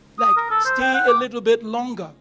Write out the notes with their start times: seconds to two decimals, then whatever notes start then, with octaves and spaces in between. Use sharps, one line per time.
0.19 D#6
0.37 A#4
0.51 A4
0.66 C5
0.81 G5
0.94 F#5
1.08 D6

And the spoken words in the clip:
like stay a little bit longer.